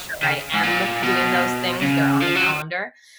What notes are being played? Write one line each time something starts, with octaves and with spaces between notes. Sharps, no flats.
C#3
G#2
A#2
B2
C#3
F3
F#3